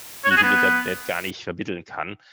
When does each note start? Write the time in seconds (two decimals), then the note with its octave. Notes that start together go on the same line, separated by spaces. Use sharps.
0.24 C#5
0.31 F#4
0.37 G#4
0.43 B3